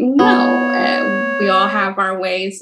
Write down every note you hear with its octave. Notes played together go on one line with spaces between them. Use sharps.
B3 C#5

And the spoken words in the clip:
no, uh, we all have our ways